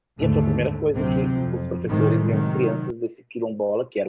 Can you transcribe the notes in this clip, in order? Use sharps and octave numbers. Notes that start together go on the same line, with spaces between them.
D#2 G#2 D3 A3
D2 C3 F#3 C4
F2
A2 C3 D#3 G3 G#3
C3 D#3 F#3